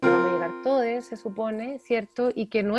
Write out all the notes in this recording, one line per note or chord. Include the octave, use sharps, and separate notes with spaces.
C4 F4 A#4